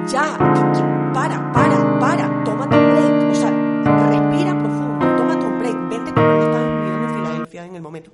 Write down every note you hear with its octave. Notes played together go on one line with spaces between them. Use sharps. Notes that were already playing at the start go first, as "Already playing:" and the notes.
Already playing: F3 G#3 D#4
D3 F3 G#3 C4 D#4
C3 D#3 G#3 D4
D#3 A#3 D4
D3 G#3 D4
F3 C4 D#4
D#3 A#3 D#4